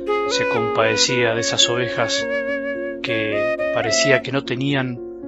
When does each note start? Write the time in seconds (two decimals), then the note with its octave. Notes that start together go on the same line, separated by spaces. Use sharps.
0.07 G#4
0.31 B4
0.57 G#4
0.81 B4
1.08 B4
1.32 D#5
1.35 C#5
1.57 C#5
3.07 C#5
3.33 D#5
3.58 D#5
3.82 F#5
3.87 E5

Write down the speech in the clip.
se compadecía de esas ovejas que parecía que no tenían